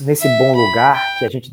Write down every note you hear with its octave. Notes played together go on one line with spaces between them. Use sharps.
E5
B5
G5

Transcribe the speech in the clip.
nesse bom lugar que a gente